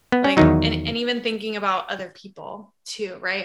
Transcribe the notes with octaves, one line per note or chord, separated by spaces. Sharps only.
B3
C#4
E2 D#3 F#3 D#4